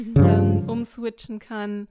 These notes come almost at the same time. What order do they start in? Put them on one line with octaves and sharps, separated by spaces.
C#3 G2 F3